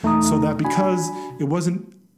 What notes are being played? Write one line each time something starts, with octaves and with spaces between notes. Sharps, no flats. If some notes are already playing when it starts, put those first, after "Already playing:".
E2 A3 D#4 A#5 D#6
D4 F#4 G#5 B5